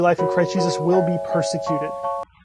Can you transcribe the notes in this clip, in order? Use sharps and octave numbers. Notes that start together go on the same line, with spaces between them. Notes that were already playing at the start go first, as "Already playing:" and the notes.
F#4 A#4 C#5 F#5 B5
F#4 A#4 C#5 F#5 B5
C#5 E5 G#5
C#5 E5 G#5
C#5 F5 A5 C#6
C#5 F5 A5 C#6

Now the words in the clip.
life in Christ Jesus will be persecuted.